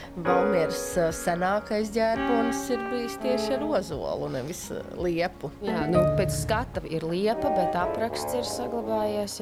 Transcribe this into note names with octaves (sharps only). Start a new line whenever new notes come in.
B3 C#4 G#4 A#4 B4 C#5
C#4 G4
G4
A3 G#4
A3 A4 E5
D4 F#5
A#1 D#2 G#2 D3 D#5
F#3 D#4 G4
F3 G#3 A3 D4 E4
D2
A1 D#2 G#3
A2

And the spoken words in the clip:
Valmieras senākais ģērbonis ir bijis tieši ar ozolu, nevis liepu. Jā, nu, pēc skata ir liepa, bet apraksts ir saglabājies.